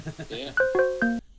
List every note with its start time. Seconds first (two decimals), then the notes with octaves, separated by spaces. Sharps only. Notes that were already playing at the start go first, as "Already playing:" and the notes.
0.57 C5 F#6
0.75 F#4 C5
1.02 A#3 G6